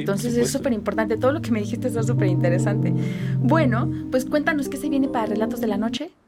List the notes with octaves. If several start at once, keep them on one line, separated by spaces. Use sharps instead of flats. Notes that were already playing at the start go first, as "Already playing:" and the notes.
Already playing: D3 A3
C4
F2
A#3
G3
D#4
A2
A#3
G3
D4
C3
D#4
A#3
A4
F3
G3
C3
A#3
F2
D#4
C4
G3
G3
G4
D#4
C5
A#3
C4
A3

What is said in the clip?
Entonces es súper importante. Todo lo que me dijiste es súper interesante. Bueno, pues cuéntanos qué se viene para Relatos de la Noche.